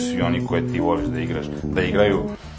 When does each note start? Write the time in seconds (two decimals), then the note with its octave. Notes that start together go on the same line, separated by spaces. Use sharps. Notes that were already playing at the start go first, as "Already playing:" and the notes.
Already playing: B3
0.21 B2
0.50 B2
0.79 D4
1.06 B2
1.35 D2
1.63 D2
1.92 G#3
2.20 G#3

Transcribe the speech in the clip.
svi oni koje ti voliš da igraš, da igraju,